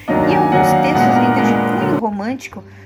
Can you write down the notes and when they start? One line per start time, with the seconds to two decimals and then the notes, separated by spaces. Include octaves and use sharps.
0.08 D#2 D#3 F#3 A#3 D4 D#5
0.29 G#5
0.52 D#2 D#3 F#3 A#3 D4 F#5
0.72 F5
0.94 A#2 G#3 B3 D4 F#5
1.16 A#4
1.38 A#2 G#3 B3 D4 A#4
1.81 D3 F#3